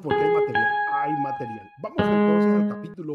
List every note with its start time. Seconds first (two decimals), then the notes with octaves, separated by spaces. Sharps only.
0.11 G#4
0.55 G#5
1.99 G#3